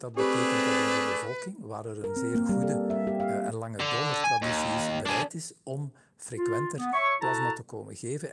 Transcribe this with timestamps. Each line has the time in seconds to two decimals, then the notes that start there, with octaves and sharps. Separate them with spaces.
0.17 A3 C4 D4 G4 G#4 B4 C5 B5
2.04 A#4
2.16 C4
2.35 A#3
2.49 G3
2.63 A4
2.90 E5
3.07 G4
3.20 F5
3.80 D3
4.24 G#5
4.42 D#2
5.06 D4 G#4
6.37 F4
6.78 B3
6.93 C#5 E5 C#6
7.21 E4 F#4 A4 A5 A#5